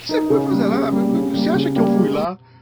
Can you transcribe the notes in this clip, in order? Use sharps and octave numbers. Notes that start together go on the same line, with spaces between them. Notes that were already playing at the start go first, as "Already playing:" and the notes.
D#4 A#4 D#5
C#3
G3 A#3
C#3
G3 A#3
C#3
G3 A#3
C#3
G3 A#3
G#3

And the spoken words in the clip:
que você foi fazer lá? Você acha que eu fui lá